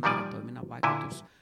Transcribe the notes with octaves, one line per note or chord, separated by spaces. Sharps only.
A#2 D#3 F3 G3 D5 G#5
A#2 D3 E4 G#5